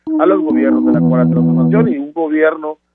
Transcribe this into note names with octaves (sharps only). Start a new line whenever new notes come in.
D#4
B3
E3
B3